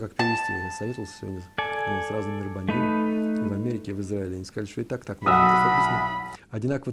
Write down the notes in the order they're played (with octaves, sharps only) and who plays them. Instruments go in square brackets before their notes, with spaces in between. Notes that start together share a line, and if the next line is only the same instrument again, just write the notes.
[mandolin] A5
[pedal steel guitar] A4 D5 G#5
A3 D#4 B4
[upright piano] B1 [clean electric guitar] E5 [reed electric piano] F#5 D#6 [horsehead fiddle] B5